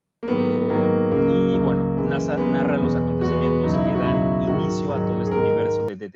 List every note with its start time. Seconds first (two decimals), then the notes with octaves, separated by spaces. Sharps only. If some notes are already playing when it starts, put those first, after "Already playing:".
0.23 A#3
0.27 G#2 D#3 F#3 B3
0.69 G#2 D#3 F#3 A#3
1.11 C#2 C#3 F#3 A#3
1.53 C#2 C#3 F#3
1.95 F#2 E3 G#3
2.37 F#2 E3 G#3 B3
2.80 E2 B2 G#3
3.21 E2 B2 G#3 F#4
3.32 B3
3.42 B3
3.63 C#2 B2 F#3 D#4
3.74 E4
3.84 E4
3.95 F#4
4.05 C#2 B2 F#3 E4
4.47 G#2 D#3 F#3 F#4
4.89 G#2 D#3 F#3
5.27 G#4
5.31 G#2 D#3 G#3 A#4